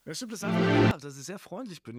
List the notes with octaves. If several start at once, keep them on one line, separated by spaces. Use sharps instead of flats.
A2 F3 A3 D4 G4